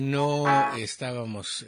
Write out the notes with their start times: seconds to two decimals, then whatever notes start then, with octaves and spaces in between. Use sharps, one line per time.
0.17 A5
0.45 C#3 F#3 A3 C#4 E4 G#5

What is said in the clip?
no estábamos